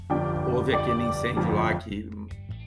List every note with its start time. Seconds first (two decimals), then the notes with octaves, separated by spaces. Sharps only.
0.10 G1 G2 F3 D5 G5
0.73 D5 G5
1.36 G1 F2 F3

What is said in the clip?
houve aquele incêndio lá que